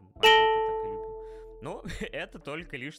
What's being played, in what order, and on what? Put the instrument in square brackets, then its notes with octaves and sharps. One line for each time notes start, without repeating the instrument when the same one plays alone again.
[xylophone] A4 A5 A#6 D7 G7